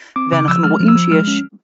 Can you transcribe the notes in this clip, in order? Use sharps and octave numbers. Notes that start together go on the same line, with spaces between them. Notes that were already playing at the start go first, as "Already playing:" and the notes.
C4 D6
C#3 D6
F3 E6
G#3 F6
F3
E6
F3
G#3 F6
C#4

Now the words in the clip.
ואנחנו רואים שיש